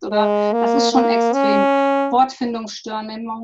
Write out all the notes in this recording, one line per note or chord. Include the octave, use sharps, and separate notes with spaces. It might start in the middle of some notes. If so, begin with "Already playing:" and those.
G#3
A#3
A#3
C#4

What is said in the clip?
Oder das ist schon extrem. Wortfindungsstörungen,